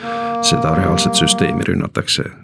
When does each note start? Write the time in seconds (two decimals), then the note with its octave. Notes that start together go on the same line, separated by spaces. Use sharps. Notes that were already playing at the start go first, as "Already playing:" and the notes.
0.01 A#3
0.76 F#3 G3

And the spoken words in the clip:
seda reaalset süsteemi rünnatakse